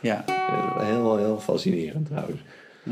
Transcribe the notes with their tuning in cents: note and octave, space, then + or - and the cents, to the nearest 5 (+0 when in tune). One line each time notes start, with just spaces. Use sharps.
F#4 +25